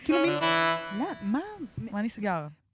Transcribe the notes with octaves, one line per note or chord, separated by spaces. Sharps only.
C#4
D3 D4
E3 E4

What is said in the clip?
כאילו מין, לא, מה, מה נסגר.